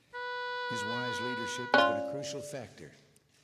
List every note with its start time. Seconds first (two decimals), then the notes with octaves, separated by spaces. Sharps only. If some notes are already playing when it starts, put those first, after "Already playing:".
0.14 B4
1.74 C#4 F4 D5 F#6